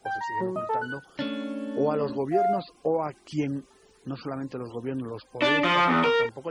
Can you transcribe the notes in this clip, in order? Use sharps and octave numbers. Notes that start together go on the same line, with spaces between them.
G5
A#5
F#3
D#5
A4
F#6
A3 C#4 D4
F5
D4
F3
E2
A#4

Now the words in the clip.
o se siguen ocultando o a los gobiernos o a quien, no solamente los gobiernos, los poderes fácticos tampoco